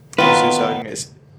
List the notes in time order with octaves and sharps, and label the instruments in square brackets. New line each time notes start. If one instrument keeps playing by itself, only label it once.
[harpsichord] D#3 B3 [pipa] F#3 F4 [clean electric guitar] B4